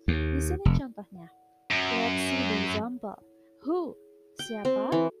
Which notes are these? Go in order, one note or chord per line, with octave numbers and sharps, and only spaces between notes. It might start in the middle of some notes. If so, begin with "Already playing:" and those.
D#2
F1
F#2
G5
C4
E3